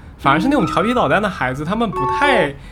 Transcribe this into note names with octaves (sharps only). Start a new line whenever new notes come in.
D#4
D#6 E6
F#4 A5 C#6
A5
F#4 C#5 G#5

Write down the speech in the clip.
反而是那种调皮捣蛋的孩子，他们不太